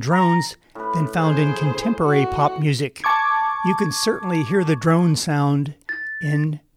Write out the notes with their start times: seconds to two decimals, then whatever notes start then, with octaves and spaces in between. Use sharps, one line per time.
0.11 A#5
0.75 A2 B4
1.18 G#4 C5
2.04 F#4
3.04 A5 C#6 D6 G#6
5.89 A6